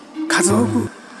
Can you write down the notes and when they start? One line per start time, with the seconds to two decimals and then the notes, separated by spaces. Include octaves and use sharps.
0.15 D#4
0.27 E4
0.38 F4
0.49 G#2 F#4
0.66 E4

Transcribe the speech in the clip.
数多く